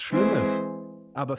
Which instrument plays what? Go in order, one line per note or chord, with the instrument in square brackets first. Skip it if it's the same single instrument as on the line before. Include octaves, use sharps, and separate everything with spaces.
[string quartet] E3 G#3 C4 G#4 C5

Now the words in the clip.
Schlimmes. Aber